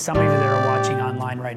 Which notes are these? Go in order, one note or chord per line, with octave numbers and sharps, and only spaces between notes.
A2 G3 D4 F4 G4 D5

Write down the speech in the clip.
some of you that are watching online right